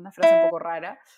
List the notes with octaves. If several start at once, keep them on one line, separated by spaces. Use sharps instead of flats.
E4